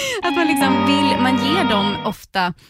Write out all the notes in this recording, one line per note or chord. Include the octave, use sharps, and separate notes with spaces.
F#2 C#4 G#5
G2 A#4 D#6
D#3 A#3 B3